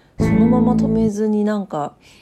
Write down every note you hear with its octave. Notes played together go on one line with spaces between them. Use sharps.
A1 A3